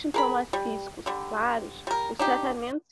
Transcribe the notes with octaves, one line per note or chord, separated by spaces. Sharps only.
G#4 A#4 B5
G3
D3 G3
G3 A#4
D4 D#4 G4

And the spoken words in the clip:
sintomas físicos claros, os tratamentos